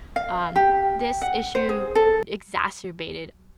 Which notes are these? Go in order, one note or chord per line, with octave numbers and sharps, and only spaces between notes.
F5
G4
F#5
C5
G#4
A4